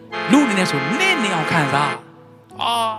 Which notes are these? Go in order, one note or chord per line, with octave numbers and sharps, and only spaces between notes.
F3 A3 G#4 C6